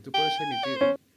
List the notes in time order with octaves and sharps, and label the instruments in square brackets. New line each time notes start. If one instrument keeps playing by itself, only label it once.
[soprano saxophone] G5
G#5
G5
C#5
[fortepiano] C#4 [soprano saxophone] C5